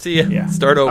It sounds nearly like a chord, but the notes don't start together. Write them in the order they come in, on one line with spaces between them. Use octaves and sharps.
E3 F3 G3